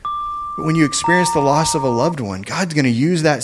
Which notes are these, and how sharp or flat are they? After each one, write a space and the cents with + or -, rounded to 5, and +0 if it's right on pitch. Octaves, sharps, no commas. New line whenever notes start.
D6 +10
A#5 -15